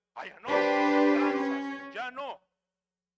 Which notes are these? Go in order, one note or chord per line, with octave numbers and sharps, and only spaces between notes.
D4 G4 B4 C5
C#4